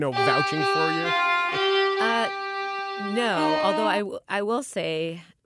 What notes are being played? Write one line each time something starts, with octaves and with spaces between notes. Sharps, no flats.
G4
G4
F4
G4
G4
D#4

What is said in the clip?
know vouching for you? Uh no. Although I, w- I will say